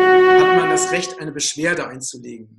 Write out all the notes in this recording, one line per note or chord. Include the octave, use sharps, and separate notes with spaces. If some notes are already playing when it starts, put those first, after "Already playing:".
Already playing: F#4